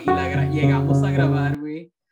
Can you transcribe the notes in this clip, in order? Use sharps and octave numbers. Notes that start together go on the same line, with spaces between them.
F2 F#4
C#3
C#3
C#3
C#3